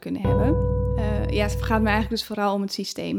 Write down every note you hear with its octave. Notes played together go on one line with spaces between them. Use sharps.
B1 G2 C#3 B4